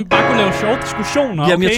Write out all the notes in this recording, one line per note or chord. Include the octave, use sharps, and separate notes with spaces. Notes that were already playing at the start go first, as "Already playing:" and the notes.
F2 A#2 C#3 E4 C#5 D#7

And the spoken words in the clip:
som bare kunne lave sjove diskussioner, Jamen, jeg, okay?